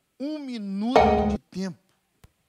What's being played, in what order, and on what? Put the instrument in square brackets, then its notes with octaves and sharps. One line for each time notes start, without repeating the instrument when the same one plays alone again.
[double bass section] D2 G#3 [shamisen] D#5 F#5 G5